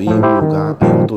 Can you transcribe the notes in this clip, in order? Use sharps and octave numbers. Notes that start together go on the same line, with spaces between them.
A2 F3
E4 G4 C5
D#3
A#2 D#3 F3 G3